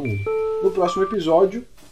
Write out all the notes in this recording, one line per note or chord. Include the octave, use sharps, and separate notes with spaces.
D7
A4
D6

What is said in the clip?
mundo. No próximo episódio,